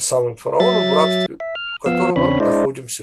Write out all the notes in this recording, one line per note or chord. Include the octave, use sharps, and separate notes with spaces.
F#3 E5 A6
E5
F6
F3 B3 F5 E6
E2 C#3 C4 D4 C#5 B5
G#3 D4 E4 C5 D5 D#5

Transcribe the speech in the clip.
самым фараоном, в рабстве которого находимся